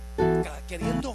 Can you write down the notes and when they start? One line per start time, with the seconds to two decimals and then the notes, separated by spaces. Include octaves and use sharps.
0.18 E3 B3 F#4 A4
0.81 C#3 E3 A3